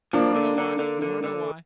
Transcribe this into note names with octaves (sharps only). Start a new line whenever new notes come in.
F3 A#3 D4
D3
D3
D3
D3
D3